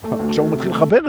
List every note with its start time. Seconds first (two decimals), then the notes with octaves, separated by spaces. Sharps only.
0.04 A3
0.19 D2
0.34 A3
0.51 C3
0.67 A3